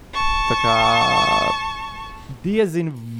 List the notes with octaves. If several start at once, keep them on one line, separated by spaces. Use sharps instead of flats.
A5 C#6